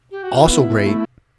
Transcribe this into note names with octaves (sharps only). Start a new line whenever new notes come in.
G4
F#4
F4
B3 E4 F4
A3